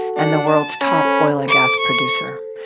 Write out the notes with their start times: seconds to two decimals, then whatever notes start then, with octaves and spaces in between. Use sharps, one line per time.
0.16 D4 F#5
0.49 A5
0.81 C#4 B5
1.48 D6
1.79 C#6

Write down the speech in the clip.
and the world's top oil and gas producer.